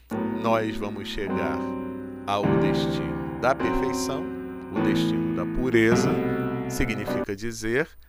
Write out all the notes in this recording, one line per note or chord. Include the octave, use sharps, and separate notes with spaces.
A2 F#3 B3
G2 F#3 C4
D2 C3 E3 G3
F#2 F#3 C4
A2 E3 B3
C2 B2 A3
B2 G3 B3 D4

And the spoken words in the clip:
nós vamos chegar ao destino da perfeição, o destino da pureza, significa dizer